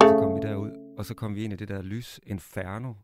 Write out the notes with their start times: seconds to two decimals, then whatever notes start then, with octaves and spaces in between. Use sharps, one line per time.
0.01 C#3 A3